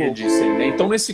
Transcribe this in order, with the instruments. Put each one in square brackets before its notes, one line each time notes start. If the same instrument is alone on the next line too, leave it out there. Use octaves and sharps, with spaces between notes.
[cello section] C#4 E4 A4 C5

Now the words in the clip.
disse aí, né? Então, nesse